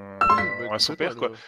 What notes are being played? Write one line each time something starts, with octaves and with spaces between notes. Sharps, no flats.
E6
C6
B6